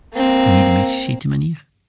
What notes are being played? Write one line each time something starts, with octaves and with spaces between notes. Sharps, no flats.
A#3 C4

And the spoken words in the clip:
niet de meest geschikte manier?